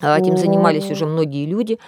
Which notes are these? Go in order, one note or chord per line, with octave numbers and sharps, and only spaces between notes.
F#3
G3
G3